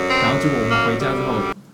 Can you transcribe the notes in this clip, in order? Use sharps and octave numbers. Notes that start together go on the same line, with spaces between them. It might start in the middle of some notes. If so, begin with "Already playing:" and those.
Already playing: F#2 D3 F#3
C4
A#3
F#2 D3 G3